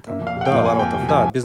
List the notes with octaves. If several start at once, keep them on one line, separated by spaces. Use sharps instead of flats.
A#3 E5
F2
F5
C3 F#5
F3 G5
A#3 G#5
F2 G5
C3 G5
F3 G#5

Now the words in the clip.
там да, наворотов. Да, без